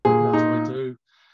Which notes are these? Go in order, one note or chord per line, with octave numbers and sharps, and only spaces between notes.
A#2 A#3 G#4
D#4